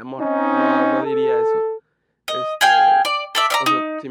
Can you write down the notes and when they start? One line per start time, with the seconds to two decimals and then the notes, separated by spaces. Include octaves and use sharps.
0.20 C4 C#4 D#4
1.03 A4
2.28 D#5
2.61 G#4 F5 G5 G#5
3.05 D5
3.35 A4 D5 E5
3.50 D5 E5 A#5
3.66 D#4